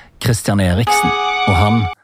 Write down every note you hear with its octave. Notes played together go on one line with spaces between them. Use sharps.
G#4 F#5 D6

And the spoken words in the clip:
Christian Eriksen, og han